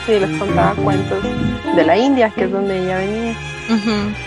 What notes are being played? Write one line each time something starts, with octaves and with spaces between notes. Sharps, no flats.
D#3
E2 C#3 E3 F3 D5 C#6
A2 D3 D4 G4
G#1 G#2 B3
D4 E4 A5
A3 B3